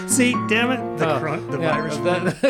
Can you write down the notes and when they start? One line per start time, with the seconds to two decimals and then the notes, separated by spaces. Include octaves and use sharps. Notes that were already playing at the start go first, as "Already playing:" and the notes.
Already playing: F#3 F6
0.10 A2
0.34 A2 C#6
0.57 A#3
0.80 F3
1.03 A#2
1.26 A#2
1.49 C4
1.72 A3 C6
1.95 A#2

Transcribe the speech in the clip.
See, damn it. The Oh, coron- the yeah, virus The,